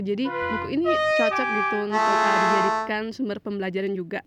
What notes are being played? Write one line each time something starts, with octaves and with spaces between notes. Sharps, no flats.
F4 B4
D#5
G4 G#5 D6
A3 F4 G#4